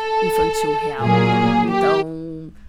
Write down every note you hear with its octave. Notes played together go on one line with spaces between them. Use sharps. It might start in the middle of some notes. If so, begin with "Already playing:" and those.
Already playing: A4
A#2 F#3 A#3 G#4
G4